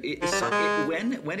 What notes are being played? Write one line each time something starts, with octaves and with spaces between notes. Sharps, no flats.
F3
G3
A#2
G#3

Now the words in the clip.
it, it's not, it, when, when